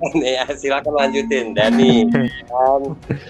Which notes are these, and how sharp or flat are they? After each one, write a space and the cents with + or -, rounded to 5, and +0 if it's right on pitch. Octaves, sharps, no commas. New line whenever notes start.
A#3 -35
A#3 +15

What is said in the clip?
Nih, ya, silakan lanjutin, Dani. Kan,